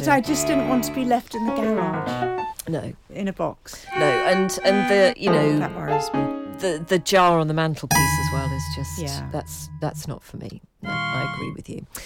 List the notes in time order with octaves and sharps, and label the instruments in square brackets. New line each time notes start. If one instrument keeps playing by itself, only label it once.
[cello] D2 E4
[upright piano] A#5
C#4
A3
F#3
G#1
B2
F#4
A5
[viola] F#4 G5
B3 G5
[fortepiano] E3 F3 G#3 A3 C5
G#4 A4 F5 A5
C#4 D#4 G#4
[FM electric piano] E2 D3 D#3 [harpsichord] G#5 B5
[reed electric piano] A#2 D#3 G3 [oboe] F5 [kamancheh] C6 C#6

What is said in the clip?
But I just didn't want to be left in the garage. No, in a box. No, and and the you know that worries me. The the jar on the mantelpiece as well is just yeah. That's that's not for me. No, I agree with you.